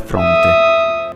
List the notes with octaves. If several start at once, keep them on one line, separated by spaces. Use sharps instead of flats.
E5 D#6